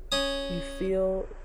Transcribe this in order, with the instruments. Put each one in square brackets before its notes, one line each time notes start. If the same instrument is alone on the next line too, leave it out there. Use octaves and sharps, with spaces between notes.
[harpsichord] C#4 D#6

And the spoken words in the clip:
You feel